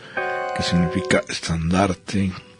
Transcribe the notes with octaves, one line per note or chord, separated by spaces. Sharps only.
F#4 C5 C#5 D#5 F#5 G5